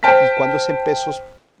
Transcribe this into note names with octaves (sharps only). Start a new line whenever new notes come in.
C5 G5 A5 F6 B6